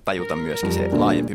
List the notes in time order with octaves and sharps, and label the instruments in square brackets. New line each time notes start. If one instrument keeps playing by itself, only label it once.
[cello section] A#4
[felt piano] F2 [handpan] G3
[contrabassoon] D2 [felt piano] A#2